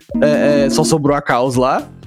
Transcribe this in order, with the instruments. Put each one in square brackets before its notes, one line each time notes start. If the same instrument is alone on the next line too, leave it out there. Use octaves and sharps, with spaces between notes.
[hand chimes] A#3 [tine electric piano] D#4
[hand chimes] C#4
[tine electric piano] E4
[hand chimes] A#3
[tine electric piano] F4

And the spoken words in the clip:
é, é, só sobrou a Caos lá.